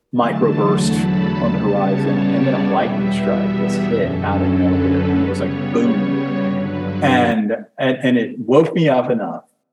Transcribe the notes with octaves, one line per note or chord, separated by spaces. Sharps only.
E2 D3 F#3 A3 A5
B5
C#3 G3 B3 A5
C#5
D5
D5
E2 B2 G3 B3 E5
F#2 D3 F#3 C#4 A4
B4
C#3 G3 B3 C#5
G2 D3 F#3 B4